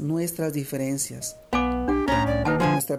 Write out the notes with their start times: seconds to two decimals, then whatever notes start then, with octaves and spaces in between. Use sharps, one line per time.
1.53 B1 B3 F5 G#5 D6
1.88 B1 D4 G4 F#5
2.08 C2 A2 C#4 A#5
2.27 C2 D5
2.45 E1 D#2 D#4 B4 F#5 A5
2.60 D3 E3 F3 G#5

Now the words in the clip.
nuestras diferencias, nuestra